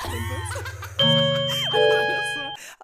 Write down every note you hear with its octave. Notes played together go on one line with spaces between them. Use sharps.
F2 G#2
C3 D#3 A#3 C#5 G7
A4 B4 D5 G#5